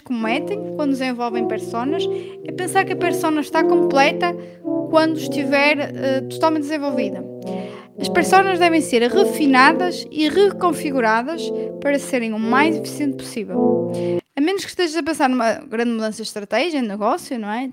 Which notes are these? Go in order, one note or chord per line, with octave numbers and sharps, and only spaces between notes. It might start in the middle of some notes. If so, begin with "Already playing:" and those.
A#2 F3 D#4 F4
A#2 F3 E4 F#4
F4 G4
C3 D#3
E4 F#4
A2 F3 D#4 F4
C3 D#3 D4 E4
B3 C#4
B2
B2 C4 D4
F#3 G#3
A#2 F3 F#3 G#3
A2 F3 A3 B3
A#3 C4
A2 F3
A2 F3 A3 B3
C3 E3 G3 A3
A#2 F3 A3 B3